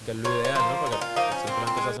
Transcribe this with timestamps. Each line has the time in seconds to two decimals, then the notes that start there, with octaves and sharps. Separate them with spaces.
0.24 A#2 C#5
0.45 C#5
0.55 F3 A#3 C5
0.86 A#2
0.92 D#4
1.01 F4
1.16 F3 A#3 D#4
1.32 C#4
1.47 A#2 C4
1.67 C4
1.77 G#3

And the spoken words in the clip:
que es lo ideal, ¿no? Porque pues, simplemente se hace